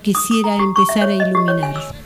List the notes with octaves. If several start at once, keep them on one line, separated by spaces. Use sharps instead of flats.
D#6
D#6
A#5
G4
C#6
E5
C#5
D#5
G4
C#5
G#5
E6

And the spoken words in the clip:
quisiera empezar a iluminar?